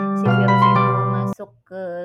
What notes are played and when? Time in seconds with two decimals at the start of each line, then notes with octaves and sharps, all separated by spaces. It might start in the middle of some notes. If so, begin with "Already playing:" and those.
Already playing: G3 D5 D6
0.25 B2 F5 F6
0.48 B5
0.62 C6
0.75 G3 D5 D6